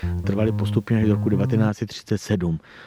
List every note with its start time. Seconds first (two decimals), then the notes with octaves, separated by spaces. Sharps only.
0.03 F2
0.24 G2
0.46 G#2
1.02 G2
1.10 G#2
1.33 C3